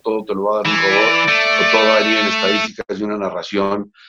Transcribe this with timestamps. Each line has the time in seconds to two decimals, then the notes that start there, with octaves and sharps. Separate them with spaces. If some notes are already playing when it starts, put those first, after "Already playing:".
0.66 E3
0.89 D5
1.28 A3